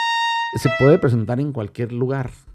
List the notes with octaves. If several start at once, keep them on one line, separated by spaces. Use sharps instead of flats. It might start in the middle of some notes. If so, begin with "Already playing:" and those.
Already playing: A#5
E5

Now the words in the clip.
se puede presentar en cualquier lugar.